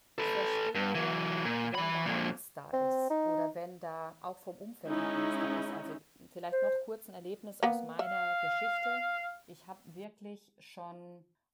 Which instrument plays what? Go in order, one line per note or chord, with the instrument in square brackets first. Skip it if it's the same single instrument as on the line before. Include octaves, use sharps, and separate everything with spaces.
[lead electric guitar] A4 B4
G2
E3 F#3
A#2
E3 B5
F2 A#2
[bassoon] C4
D#4
[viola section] G#3 C#4 D#4 E4
[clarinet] C5
[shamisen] A#3 B3
[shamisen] E5 [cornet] F5